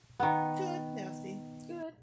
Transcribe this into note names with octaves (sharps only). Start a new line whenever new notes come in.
D#3 B3